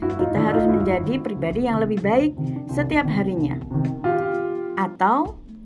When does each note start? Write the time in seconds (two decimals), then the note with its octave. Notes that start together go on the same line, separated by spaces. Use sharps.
0.02 G2 E4 F#4
0.19 D#4 F4
0.35 D#3 D4 E4
0.52 D#4 F4
0.64 F4
0.69 G2 E4 F#4
1.03 D#3
1.36 C#2
1.69 C3 D#3
2.03 C#2
2.37 C3 D#3
2.70 C2
3.03 C3 D#3
3.37 C2
3.71 C3 D#3
4.04 F4 G4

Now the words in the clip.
kita harus menjadi pribadi yang lebih baik setiap harinya. Atau